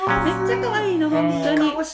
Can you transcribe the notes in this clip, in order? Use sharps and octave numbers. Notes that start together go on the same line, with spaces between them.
A#2 F#3 C#4